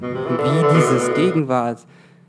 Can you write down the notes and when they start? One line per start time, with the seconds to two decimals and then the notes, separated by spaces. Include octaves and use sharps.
0.02 B2
0.15 C3
0.26 E3
0.38 D3
0.50 E3
0.62 D3
0.74 B2
0.87 A2
0.99 B2
1.14 B2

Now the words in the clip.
wie dieses Gegenwart,